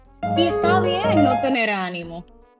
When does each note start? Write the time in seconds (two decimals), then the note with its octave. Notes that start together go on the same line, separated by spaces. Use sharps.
0.23 G#2 G#3 F5
0.36 C#5
0.49 G#4
0.63 G#2 G#3 A#4
0.84 C#5
1.04 G#2 G#3 D#5
1.17 F5
1.31 G#5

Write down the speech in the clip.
Y está bien no tener ánimo.